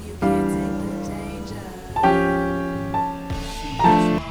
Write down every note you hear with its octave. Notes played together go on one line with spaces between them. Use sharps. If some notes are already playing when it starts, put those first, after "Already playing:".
E3 G3 D4 G4 F5
A5
F3 C#4 G4 G5
A5
A#5
F3 A3 D4 A5